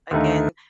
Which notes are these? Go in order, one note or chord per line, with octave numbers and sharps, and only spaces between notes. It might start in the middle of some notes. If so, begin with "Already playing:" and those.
D#2 D3 A3 D#4